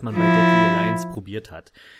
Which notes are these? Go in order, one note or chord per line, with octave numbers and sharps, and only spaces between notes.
F3 E4